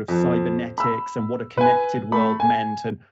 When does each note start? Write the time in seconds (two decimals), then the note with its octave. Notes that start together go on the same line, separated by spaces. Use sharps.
0.08 F2
0.78 B5 E6
1.57 B4 G#5
2.12 A3 B5
2.40 G#5